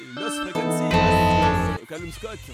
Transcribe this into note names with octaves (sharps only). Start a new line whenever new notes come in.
D4 E6 G6
E3 B3 D#4 A4
G1 F2 F3 A3 C4 B4 A5
C#4 D4